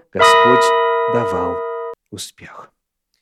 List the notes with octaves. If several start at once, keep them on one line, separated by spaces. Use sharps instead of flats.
A#4 E5 B5 D#6 A#6